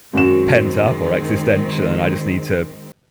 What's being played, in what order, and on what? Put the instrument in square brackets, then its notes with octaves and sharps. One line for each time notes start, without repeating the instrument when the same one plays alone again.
[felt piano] F#2 F#4 E7 [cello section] D#3 G#3 C4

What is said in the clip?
pent up or existential, and I just need to